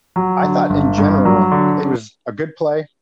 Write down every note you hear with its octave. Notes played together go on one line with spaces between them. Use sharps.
F#3
D3
G1
G2
F#3
D3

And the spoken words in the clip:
I thought, in general, it was a good play.